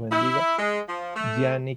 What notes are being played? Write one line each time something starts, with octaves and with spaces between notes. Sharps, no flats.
E4
G#3
F3
A3